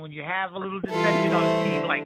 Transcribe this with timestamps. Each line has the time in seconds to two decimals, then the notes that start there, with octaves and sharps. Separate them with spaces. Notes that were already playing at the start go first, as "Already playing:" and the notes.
0.90 E3 G3 E4 F4 A4
1.28 A3 C5
1.69 D3